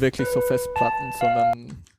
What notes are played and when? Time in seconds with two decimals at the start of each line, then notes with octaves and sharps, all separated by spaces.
0.19 B4
0.76 A5
1.21 F5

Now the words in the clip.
wirklich so Festplatten, sondern